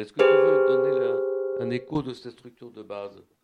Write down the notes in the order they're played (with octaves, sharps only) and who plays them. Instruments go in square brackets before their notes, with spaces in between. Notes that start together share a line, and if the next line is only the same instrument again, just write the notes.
[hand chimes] G4 G#4 B4 C5